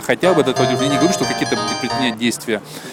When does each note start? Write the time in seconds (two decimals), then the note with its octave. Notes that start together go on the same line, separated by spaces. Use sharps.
0.23 F3 G#3
0.56 C3 F5
0.79 D#5
0.90 F3 G#3
1.01 F5
1.23 A#2 G5
1.46 G#5
1.56 G#3 D#4
1.68 G5
1.90 A#2 A#5